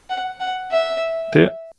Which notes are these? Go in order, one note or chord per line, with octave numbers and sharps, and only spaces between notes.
F#5
F#5
E5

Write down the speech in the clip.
Der.